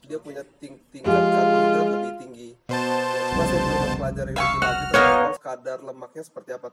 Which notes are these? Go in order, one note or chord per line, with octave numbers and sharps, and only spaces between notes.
F3 G#3 F4 G4 G#4
B2 C5 A5
F1 C2 C#3
E5 F5 G#5 C#6
F#4 F#5 F6
A#3 B3 D#4 C#5